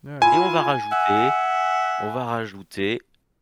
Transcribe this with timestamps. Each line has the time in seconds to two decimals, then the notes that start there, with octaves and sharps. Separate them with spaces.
0.22 E4 F4 G#5
0.91 E5 F#5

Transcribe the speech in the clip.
Et on va rajouter, on va rajouter